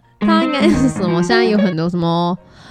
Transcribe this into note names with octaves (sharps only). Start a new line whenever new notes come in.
G#3
C4
G#3
D#3
G#2
F3
F#4
F#2
C#5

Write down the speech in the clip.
它应该是什么？现在有很多什么